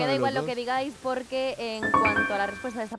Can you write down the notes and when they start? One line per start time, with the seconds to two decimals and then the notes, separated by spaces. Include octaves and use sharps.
1.83 A6
1.94 C#6
2.05 D7
2.16 G6